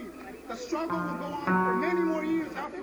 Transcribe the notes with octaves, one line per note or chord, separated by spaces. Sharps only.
F3
F#3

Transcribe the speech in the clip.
you, the struggle will go on for many more years after